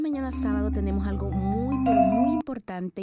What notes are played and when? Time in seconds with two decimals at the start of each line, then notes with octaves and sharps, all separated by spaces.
0.13 D2
0.33 C4
0.53 D2
0.73 G3
0.93 G3
1.12 B2
1.32 G3
1.52 G3
1.72 C4
1.86 F5
1.92 B3 E5
2.12 B3